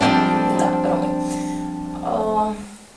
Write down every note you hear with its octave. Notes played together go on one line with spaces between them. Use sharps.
F3 G3 A#3 C4 D4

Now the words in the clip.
tot în România. Da, român. Uh,